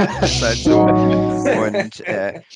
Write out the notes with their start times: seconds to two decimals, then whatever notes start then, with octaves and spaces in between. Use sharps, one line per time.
0.11 C2 B2
0.67 A1 F#3 C#4 D#4 F#4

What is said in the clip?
ist halt so. Und äh,